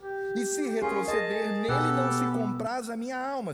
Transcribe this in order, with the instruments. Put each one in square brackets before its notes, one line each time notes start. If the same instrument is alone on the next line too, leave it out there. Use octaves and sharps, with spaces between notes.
[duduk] G4
[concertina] C#4 F4 [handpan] G#4 [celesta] A#4 G#5 C7
[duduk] G#4 [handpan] D#5 [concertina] A5
[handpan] B2 [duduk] B3 [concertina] G4 A4 [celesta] G#5 E6 F#6